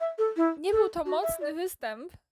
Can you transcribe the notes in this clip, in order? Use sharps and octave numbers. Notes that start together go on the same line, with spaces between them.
E5
A4
E4
A4
F#4
E5
D5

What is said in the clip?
nie był to mocny występ